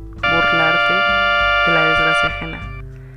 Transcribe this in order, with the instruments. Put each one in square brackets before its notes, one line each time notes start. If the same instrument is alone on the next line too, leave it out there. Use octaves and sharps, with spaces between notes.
[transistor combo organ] D5 F5